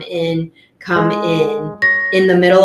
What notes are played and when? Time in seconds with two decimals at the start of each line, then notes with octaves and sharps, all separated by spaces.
0.96 G#3
1.82 C#5 A#6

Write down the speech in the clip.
in come in in the middle